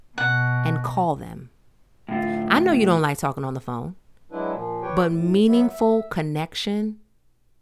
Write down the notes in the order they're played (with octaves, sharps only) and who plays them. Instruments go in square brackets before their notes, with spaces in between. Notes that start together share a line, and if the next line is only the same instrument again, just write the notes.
[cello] B2 [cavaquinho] F#5
[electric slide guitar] A2 D3 F4
[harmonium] F#3 G#3 D4 E4 B4
A#2 F3
G4 B4 C#5 G5
A2
F#3 B3 E5
E5